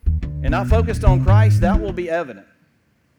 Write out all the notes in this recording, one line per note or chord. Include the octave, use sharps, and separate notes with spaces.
D#2
D2
B2
E2
D#1
C3
G#2
G3
E4
A3